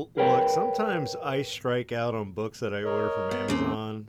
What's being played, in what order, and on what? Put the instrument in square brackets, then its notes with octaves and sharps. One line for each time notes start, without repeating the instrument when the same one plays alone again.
[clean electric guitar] G#4 A#4 B4 C#5 G5
[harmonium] A#4 C#5 D#5
[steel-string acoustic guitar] B3
D#2 C#3 C4